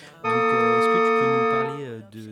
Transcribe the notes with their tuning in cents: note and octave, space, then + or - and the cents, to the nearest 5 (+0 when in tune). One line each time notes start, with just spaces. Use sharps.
A#3 +0 A4 +25 D#6 +0